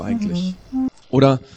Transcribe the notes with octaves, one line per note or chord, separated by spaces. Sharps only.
A#3
G#3
F3
F#3
C4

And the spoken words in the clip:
eigentlich? Oder